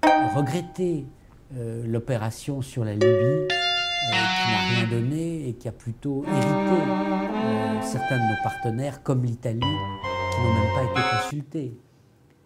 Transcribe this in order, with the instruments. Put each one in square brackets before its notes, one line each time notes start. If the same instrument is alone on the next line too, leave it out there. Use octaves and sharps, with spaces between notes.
[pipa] D#4 G5
[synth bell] F#4 C#5
[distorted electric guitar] F5 [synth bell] A6
[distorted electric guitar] F#3
[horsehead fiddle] G3 D#4
A3 C4
G5
[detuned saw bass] G2 [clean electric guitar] B5
[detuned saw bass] F#2 [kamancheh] C5 A#5 [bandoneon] C6
[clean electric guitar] C4 G#4 C#5 [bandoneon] F#5 E6